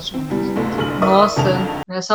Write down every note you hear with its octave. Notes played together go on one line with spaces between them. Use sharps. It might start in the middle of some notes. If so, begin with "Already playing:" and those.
C4
E2 G3
G1 D2 D3
F#1 D3 F6 F#7
A#4 D5 E5 C#6 D#6
F2 D3 D#3 G#3 A5 F7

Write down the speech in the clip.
sua música? Nossa, essa